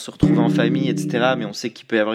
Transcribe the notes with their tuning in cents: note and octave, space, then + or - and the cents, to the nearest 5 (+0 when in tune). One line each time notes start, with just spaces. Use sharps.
D#3 -30 F#3 +0 D4 +0